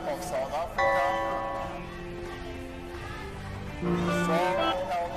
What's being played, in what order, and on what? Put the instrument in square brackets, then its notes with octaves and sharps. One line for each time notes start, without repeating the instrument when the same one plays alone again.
[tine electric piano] C#5 G5 B5 C#6 A6 B6
[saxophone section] E2 A#2 [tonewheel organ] F3
[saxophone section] D4
C5
F3 E4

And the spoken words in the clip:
of South Africa. So help